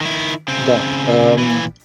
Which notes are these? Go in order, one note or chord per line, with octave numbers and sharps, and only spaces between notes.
D#3 E4
C#3 C4
A#2 E3